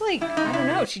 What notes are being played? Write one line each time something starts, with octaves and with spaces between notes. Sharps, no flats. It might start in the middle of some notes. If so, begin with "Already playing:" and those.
G3 E4
D#4
C3
E4
A#3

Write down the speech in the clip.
like I don't know, she